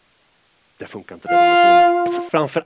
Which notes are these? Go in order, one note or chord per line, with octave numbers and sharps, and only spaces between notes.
F4 F5